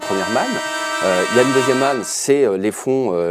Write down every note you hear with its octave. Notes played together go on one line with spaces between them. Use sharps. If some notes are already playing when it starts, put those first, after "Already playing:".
D#4 E4 G4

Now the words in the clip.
première manne. Euh, il y a une deuxième manne, c'est les fonds